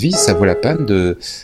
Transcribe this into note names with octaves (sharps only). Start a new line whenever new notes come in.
G#4 E5